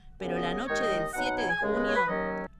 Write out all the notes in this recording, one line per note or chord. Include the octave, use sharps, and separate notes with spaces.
F#2 C#3 B3
D#5
D#5
D#2 D#3 G#3 D#4 C#5
D#5
D#5
B2 F#3 D#4 F#5
F#5
G#5
G#5
D#2 C#3 G#3
B4
C#5
B4
D#2 D#3 F#3 C#4 D#5